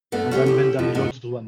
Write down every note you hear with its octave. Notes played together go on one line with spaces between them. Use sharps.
G2 A3 B3
C#4 G4 G#4
E4 G4
F2 A2 F3
G#2 B3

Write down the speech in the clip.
Und dann, wenn dann die Leute drüber mhm.